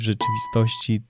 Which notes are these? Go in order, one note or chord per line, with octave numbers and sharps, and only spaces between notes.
B5